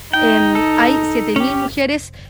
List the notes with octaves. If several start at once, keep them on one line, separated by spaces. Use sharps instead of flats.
D#4 G5
A4
C#4 G4